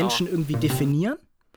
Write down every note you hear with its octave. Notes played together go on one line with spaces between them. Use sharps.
A#2
C3